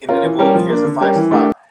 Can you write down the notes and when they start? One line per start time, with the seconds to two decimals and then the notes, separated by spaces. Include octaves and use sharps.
0.09 C#4 F4 A#4
0.23 E3
0.39 G3 C#4 G4 A#4
0.55 F3
0.69 A#3 D4
0.85 D3
1.01 G3 C#4 G4 A#4
1.15 E3
1.31 A3 D4 G4 A#4